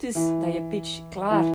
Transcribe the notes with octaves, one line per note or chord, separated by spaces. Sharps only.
E3
E3